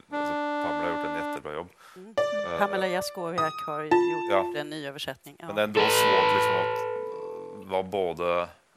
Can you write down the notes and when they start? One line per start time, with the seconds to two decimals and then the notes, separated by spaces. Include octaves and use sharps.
0.12 D4
2.18 D5
3.38 D#6
3.91 F4 A5
5.77 A4 B4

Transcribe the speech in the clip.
Alltså Pamela har gjort en jättebra jobb. Mm. Mm. Pamela Jaskowiak har gjort ja. en ny översättning. Ja. Men det är ändå svårt liksom att vara både